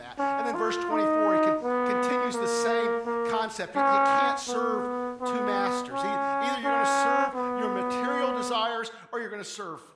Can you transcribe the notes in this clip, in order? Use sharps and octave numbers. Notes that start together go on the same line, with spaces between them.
C#4
F4
D#4
B3
A#3
A#3
C#4
B3
B3
C#4
C#4
B3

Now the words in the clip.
that. And then verse 24, he can, continues the same concept. You, you can't serve two masters. Either you're going to serve your material desires or you're going to serve